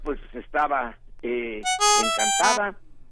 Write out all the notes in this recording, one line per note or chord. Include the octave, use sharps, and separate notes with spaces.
F#5
G#4
E5
G5
B3